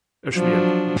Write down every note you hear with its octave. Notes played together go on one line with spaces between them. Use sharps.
F3 F#3 D4